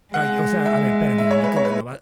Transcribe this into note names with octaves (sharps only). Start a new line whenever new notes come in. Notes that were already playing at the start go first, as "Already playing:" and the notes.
G#3 F#5
E5
E5
C#5
B4
C#5
B4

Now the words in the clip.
Ay, o sea, a ver, espérame, Dani, ¿cómo no va?